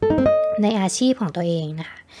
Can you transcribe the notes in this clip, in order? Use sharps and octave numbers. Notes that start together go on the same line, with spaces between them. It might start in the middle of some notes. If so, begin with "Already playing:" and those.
A4
D#4
C4
D#5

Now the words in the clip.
ในอาชีพของตัวเองนะคะ